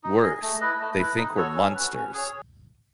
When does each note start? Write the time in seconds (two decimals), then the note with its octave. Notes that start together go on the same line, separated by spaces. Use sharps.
0.04 D#4
0.23 G#4 D#5
0.42 A3
0.61 E4 B4 D#5
0.80 A3
0.99 E4 B4
1.17 D#4
1.37 F#4 A4 C#5
1.56 C#4
1.75 F#4 B4
1.94 C#4
2.14 G#4 C#5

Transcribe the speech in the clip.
Worse, they think we're monsters.